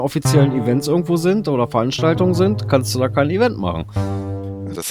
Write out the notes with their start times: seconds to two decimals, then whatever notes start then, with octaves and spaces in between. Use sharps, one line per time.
0.25 C3
0.36 D3
1.98 B2
2.16 G#2
2.34 G#2
3.96 G2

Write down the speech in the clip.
offiziellen Events irgendwo sind oder Veranstaltungen sind, kannst du da kein Event machen. Ja, das